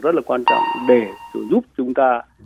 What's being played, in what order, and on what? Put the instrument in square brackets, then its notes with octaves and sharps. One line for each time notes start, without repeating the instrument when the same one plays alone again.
[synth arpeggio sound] A#5